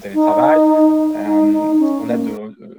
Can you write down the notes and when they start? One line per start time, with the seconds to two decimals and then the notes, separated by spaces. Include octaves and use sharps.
0.14 D#4
1.24 D#4
1.52 D#4
1.79 C#4
2.07 A#3